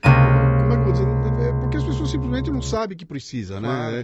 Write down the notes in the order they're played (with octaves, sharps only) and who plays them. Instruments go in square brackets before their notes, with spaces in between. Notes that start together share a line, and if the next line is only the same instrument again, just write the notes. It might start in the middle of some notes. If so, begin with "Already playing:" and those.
[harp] C#2 C3 A#3 D#7